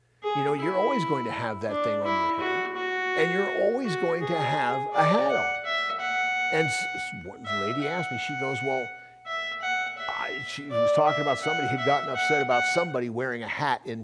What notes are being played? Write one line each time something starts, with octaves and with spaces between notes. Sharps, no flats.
G#4
E4
D4
E4
F#4
F#4
F#4
G#4
D5
F#5
E5
F#5
E5
F#5
E5
F#5
E5
D5
E5
F#5
E5
F#5
F#5